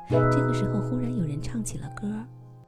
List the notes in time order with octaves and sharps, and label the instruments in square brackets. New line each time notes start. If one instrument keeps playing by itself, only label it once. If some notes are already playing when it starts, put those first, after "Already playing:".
[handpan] B2 D#4 G#4 B4 E5